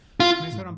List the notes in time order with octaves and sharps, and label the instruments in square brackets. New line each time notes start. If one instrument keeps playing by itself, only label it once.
[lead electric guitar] F4